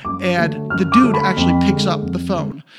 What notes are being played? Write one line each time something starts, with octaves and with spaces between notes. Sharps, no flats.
F#2 D6
D3 F#3 A3
F#2 F6
D6
D3 F#3 A3
B5
F2
D3 G#3
F2
D3 G#3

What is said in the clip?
and the dude actually picks up the phone.